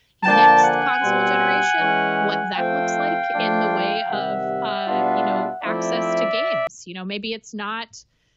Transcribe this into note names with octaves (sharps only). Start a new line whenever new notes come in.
D3 F3 A#3 D4 G5 A5
F#5 G#5
B2 G3 C4
E3 G#3 C#4
F3 A3 C4 F5 G5
F3 A3 D4 F4
C3 D#3 G3 E5 F#5
B2 G3 B3 D4 F4
F3 A3 C4 E4 D5 E5